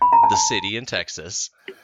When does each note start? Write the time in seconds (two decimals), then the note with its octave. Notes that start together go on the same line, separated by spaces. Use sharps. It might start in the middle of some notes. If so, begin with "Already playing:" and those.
0.02 B5
0.13 A#5
0.23 A5
0.34 A5